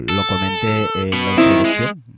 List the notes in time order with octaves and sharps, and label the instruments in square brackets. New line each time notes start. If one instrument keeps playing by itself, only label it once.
[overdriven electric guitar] A4
B2 B3
[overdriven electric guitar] D#3 [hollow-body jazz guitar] C4 E4
[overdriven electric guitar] G#3